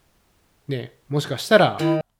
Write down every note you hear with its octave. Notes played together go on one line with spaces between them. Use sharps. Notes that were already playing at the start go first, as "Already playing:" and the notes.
D#3 E4